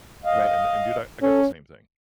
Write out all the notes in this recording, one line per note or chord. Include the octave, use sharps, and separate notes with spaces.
D#5 F5
C#4 A4